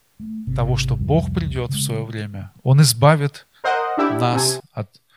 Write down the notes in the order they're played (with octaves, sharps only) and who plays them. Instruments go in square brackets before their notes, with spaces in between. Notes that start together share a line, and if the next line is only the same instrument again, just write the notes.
[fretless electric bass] A3
G#1 C3
C2 F2 F3 G3
C#3 G#3
[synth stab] A#4 C5 D#5 F#5
D4 E4 G4
C3 G#5